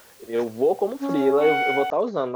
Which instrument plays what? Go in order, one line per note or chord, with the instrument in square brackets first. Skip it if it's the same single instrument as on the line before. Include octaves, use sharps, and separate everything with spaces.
[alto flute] C#4
[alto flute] A#4 [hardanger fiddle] F#5